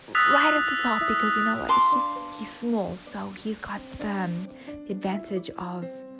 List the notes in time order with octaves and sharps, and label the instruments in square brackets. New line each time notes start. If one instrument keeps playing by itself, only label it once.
[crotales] D#6 E6 F#6 A6 B6 F7
[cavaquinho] F5 A5 C6 D6